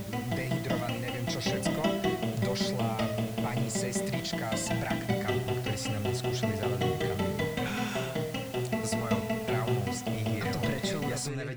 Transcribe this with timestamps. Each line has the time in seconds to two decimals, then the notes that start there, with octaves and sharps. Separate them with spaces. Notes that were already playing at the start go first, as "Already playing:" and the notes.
Already playing: G3
0.13 B3
0.32 E3
0.51 E3
0.70 E3 D#4
0.89 C4
1.08 C4
1.27 E3
1.46 G3 C4
1.66 E3 D#4
1.84 G3 E4
2.04 E3 F#4
2.23 A2
2.42 G3
2.61 G3
2.80 A2
2.99 A2 D#5
3.18 A2
3.38 A2
3.57 A2
3.75 G3
3.95 G3
4.13 E3
4.33 E3
4.52 E3 C5
4.66 A5
4.71 E3 G5
4.90 E3 G5
5.09 G3 F#5
5.28 B2 G4
5.48 B2
5.66 C4
5.85 C4
6.05 B2
6.24 B2
6.43 A3
6.63 B2
6.81 D#3 F#4
7.01 D#3 G4
7.19 G3 A4
7.39 D#3 B4
7.57 B3 C5
7.77 B3
7.96 C3
8.16 D#3
8.35 C4
8.54 B2
8.73 A3
8.92 A3
9.11 A3 B4
9.30 A3
9.49 B2
9.68 B2
9.87 B3
10.07 A2
10.26 A2
10.45 B3
10.63 A2 B4
10.84 G3
11.02 B3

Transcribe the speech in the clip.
dehydrovaný, neviem čo všetko, došla pani sestrička s praktikantmi, ktorí si na mne skúšali zavadanie kanily. S mojou traumou z ihiel. A to prečo Ja som urobili?